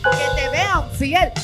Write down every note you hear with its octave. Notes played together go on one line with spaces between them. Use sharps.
B4 C5 G#5 F#6